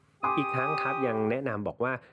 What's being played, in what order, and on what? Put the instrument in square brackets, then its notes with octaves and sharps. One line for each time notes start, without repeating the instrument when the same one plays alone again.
[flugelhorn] G4 [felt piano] G#5 C6 D6 [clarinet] D#6